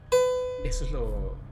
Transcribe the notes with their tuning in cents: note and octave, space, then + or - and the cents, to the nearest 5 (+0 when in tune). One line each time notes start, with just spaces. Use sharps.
B4 +30